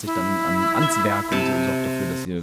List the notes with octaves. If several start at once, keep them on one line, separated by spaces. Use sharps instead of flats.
E4
E5
C3 A5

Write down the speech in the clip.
sich dann an, ans Werk und äh, sorgt dafür, dass ihr